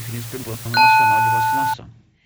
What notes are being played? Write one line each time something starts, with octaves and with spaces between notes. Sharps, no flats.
A5 F#6